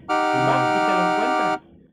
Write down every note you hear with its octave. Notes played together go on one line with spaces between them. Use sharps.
D#4 G4 F#5 D6 F6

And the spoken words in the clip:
y vas y te lo encuentras.